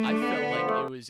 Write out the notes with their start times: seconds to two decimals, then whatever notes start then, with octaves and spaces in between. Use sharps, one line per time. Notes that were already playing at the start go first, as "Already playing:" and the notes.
Already playing: A3
0.08 D4
0.22 D3 B3
0.38 D3
0.53 F3
0.67 A3